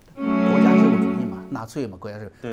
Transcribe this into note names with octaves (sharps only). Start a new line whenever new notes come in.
F#3 A3 C#4